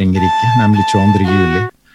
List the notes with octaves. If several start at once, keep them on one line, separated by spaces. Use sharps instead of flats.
A5
A5
F#4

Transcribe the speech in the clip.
Ringerike, nemlig 22.